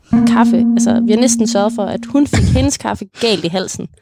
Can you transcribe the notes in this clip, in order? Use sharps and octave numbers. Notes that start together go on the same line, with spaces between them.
A#3 B3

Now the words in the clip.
kaffe, altså vi har næsten sørget for, at hun fik hendes kaffe galt i halsen.